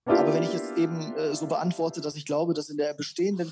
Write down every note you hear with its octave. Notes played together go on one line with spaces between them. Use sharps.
A#3 B3 D4 E4 F4 G4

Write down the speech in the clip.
Aber wenn ich es eben äh, so beantworte, dass ich glaube, dass in der bestehenden